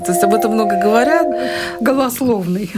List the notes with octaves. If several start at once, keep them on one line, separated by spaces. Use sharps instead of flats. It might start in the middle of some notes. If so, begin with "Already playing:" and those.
Already playing: F4 C5 D#5 F5
F4 F5
C5 G5
C5 F5
C5 D#5
F5
F4 D#5
C5 F5
F4
C5